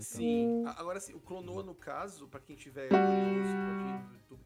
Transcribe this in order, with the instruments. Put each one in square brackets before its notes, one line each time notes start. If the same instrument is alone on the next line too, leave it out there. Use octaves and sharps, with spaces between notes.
[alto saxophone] A#3
[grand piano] G3 F#4